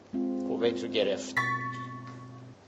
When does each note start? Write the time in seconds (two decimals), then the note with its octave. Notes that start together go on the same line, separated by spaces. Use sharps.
0.13 G#3 C4 F4
1.37 B2 C#6 A6 B6